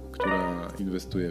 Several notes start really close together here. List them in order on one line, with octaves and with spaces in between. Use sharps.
B4 D5 A#5 D#5